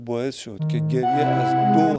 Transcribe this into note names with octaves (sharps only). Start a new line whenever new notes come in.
D#3
C3 E4 F#5
G#3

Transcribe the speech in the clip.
باعث شد که گریه از دو